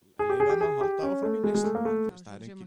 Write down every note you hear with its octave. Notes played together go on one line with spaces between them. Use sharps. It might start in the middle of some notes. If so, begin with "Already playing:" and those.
G#4
G4
G#4
G4
G#4
G4
C#4
A3
G#3
G#3
A3
A#3
A3